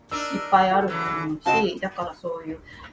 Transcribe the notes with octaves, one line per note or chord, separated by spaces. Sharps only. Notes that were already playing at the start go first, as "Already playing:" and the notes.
D4 D#4 A#4 E6
F#4 A4
C#3 E3 F#3
C#3 C4 F#4 D#5 A5